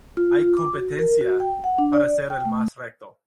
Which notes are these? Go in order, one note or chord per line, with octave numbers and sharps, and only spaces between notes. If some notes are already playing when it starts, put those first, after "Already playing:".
F4
D6
F#4
A#4
F#4
G5
F#5
D4
D5
G5
A3